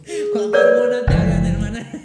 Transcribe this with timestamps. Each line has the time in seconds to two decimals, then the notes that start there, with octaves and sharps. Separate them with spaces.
0.07 G#4
0.53 A#4 B4 C#5 D5
1.07 F#1 E3 F3